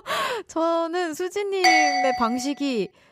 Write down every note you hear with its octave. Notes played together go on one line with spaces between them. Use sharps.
F#5 B6